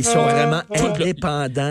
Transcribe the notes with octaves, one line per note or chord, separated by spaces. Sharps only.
A#3
G#3
A#3
G#3